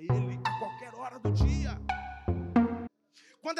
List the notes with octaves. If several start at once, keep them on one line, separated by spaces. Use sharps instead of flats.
B2
A5
G#2
C#2
F#5
F2
A#3